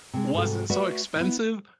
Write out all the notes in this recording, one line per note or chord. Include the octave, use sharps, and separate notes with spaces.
C3 G#3
G#2 C3 G3 F#4 A4
A3 F#4 B4 D5 E5 F#5
B3 E4